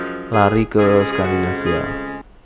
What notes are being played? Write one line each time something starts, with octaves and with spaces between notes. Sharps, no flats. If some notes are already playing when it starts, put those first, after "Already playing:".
Already playing: F#2 F3 G#3
G#4
F2 C#3 G#3 G#4
G#4
G#4
G#4
F#4
G#4